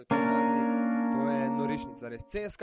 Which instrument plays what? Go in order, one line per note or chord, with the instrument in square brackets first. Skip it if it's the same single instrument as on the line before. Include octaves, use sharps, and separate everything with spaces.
[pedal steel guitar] A#3 C#4 D4 A#4